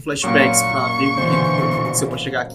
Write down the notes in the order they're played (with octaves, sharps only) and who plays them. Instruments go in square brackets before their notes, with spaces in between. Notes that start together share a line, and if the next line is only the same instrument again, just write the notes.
[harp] F#2 A#2 [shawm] C#6
[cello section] B2 D3 E3 [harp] C5